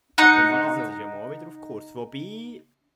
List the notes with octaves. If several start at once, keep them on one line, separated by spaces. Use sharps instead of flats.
D#4 F#5